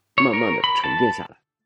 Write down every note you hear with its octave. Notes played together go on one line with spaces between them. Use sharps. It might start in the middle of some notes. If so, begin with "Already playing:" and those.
C#5
A#4
B5
A5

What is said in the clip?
慢慢的沉淀下来。